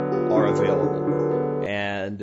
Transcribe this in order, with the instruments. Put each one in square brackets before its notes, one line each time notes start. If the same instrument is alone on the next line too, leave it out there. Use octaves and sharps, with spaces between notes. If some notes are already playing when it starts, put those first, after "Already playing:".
Already playing: [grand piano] D3 F#3 B3
[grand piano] B3 [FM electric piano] F4 G4
[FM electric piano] F4 G4
[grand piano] D3
[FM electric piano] G4 A4
[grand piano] F#3 [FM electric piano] B4
[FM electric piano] G#4 A#4
[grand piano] D3 [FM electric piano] A4 B4
[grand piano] D3 [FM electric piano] B4
[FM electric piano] G#4 A#4
[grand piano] B3